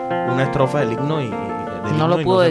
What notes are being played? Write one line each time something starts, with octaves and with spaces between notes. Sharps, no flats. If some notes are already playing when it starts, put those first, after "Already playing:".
Already playing: C4 F4
F3
F4
A#3
D4
A4
D4
A4
A#3
A4
D4
F4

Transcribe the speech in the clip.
una estrofa del himno y, y- del No himno lo y pudo no se lo